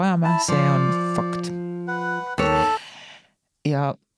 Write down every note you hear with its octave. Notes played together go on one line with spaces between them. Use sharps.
E4 A5
F3 D5
B4 F#5
D#2 A4 C#5 A5